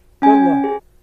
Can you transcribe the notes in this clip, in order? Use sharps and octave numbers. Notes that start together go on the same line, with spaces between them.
C#4 G#5
G#4